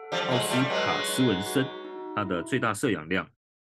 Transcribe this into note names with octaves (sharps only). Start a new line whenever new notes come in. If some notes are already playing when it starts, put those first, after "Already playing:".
Already playing: A4 F#5
F3 G3
F#3 G#3 F4
G3 A3
F#3 G#3 B4
D#4
F#4
D#4
E4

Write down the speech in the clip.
奥斯卡斯文森，他的最大摄氧量